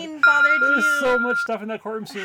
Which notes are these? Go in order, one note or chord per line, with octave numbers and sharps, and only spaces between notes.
F6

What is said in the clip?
scene bothered There's you. so much stuff in that courtroom scene.